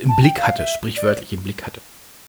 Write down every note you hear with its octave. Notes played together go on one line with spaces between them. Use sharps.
A5
G5
F5
E5
D5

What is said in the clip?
im Blick hatte, sprichwörtlich im Blick hatte.